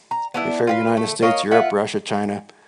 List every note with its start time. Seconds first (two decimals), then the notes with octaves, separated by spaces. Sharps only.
0.11 A#5
0.34 B3 D4 E4
0.67 F4 G4 B4
0.97 A3
1.22 A#4 C#5 D#5 F5
1.51 F4 E5 F#5